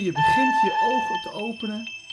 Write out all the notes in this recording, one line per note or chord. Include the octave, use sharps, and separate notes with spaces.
A5
A5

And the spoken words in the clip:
Je begint je ogen te openen.